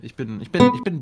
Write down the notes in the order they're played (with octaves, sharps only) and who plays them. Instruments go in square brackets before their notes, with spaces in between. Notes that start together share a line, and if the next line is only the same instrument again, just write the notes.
[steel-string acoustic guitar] B3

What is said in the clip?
Ich bin, ich bin, ich bin